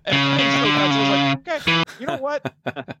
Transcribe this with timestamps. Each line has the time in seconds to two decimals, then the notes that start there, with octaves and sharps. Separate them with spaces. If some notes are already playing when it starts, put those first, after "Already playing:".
0.12 C#3
0.39 C#3
0.65 D3
0.90 C#3
1.68 E3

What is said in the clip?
And so Godzilla's like, okay, you know what?